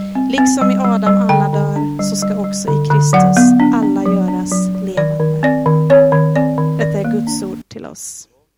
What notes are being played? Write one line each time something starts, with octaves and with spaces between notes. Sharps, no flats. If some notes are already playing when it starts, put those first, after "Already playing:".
Already playing: G3
C4
C4
G3
G3
G3
D3 G5
D3
D4
G3
G3
G3
D3
D3
F#3 F#5
B3
D4
D4
F#3
D4
F#3
F#3
D#3 D5
D#3
C4 D5
D#3
C4 C#5
D#3
C4 D5
D#3
D#3 D5
A#3
D4